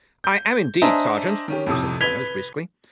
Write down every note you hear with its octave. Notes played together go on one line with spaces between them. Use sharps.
G6
D4 C5 D#5 E5 G#5 A#5
D#3 C#4 G4
F2 A2 C3 D#6
B4 G#6 B6 F7 G7